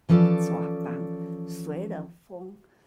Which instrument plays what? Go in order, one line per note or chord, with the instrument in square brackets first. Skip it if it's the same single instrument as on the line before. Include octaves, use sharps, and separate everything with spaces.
[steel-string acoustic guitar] E3 F3 C#4 A4 D5